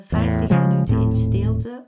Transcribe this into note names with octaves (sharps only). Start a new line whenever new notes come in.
E2 A2
C#3 F3 G#3
D#1 A2 C4